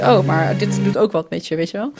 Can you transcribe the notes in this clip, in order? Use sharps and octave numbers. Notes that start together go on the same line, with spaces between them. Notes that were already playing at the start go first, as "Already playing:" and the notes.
Already playing: C#3 G3
C#5
C#3 G3 A#4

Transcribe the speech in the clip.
Oh, maar dit doet ook wat met je, weet je wel?